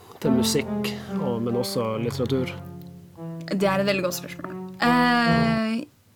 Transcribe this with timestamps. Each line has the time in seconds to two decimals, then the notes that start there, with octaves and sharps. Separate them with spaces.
0.24 F2 C3 A3
0.65 G#3
1.08 G3
1.49 G3
1.92 F#2 C#3
2.34 F3
3.16 E3
3.58 F#2 C#3 F3
4.00 F3
4.42 F#3
4.84 E3
5.25 D#2 C#3 E3